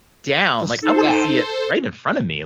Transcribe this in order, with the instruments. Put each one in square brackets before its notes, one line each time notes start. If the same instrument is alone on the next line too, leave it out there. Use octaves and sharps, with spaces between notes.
[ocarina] D#4 [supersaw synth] A4 C5